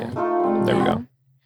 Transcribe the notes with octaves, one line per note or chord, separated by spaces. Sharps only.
A3 D#4 F4 A4
G3 C4
C4 F#4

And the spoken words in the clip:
yeah. I'm There we go.